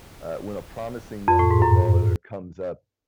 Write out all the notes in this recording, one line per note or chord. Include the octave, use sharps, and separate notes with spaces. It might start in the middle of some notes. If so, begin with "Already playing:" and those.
F2
A2
G#2
F#2